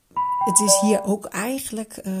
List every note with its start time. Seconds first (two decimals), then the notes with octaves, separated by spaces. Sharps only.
0.16 B5
0.41 G5
0.67 D5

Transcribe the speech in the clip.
het is hier ook eigenlijk,